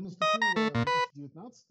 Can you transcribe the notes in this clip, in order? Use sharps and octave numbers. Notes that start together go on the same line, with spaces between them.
D#5
A#5
A3
A#2
B4